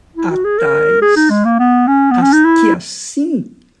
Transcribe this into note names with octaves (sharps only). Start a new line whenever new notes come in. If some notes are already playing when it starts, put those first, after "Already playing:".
E4
F#4
G#4
A#4
G#4
D#4
G#3
A#3
B3
C#4
B3
C#4
D#4
E4